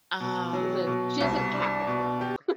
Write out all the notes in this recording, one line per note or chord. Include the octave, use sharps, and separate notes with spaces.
B2
F#3
B2
C2
D4
B2
G4